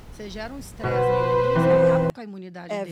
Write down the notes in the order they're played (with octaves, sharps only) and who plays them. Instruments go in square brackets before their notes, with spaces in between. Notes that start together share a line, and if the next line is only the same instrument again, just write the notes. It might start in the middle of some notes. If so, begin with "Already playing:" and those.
[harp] B2 [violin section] B4 C5
[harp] E3 C4